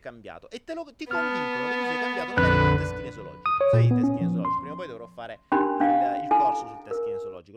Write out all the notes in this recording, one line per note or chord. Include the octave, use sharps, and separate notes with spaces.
B3 A5 F6
A#1 F2 D3 B4 F#6
D#6
C#5
A#2
B3
C#4
F3
C6
C#4 D4 G4 A#4 B5 C6
C#4 D4 F5
E4 A4 G#5
A#4